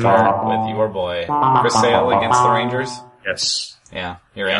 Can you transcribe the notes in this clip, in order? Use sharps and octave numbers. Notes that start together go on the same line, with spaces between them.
G2
A2
G2
A2
D3
C3
B2
A2
F#2
G2
B2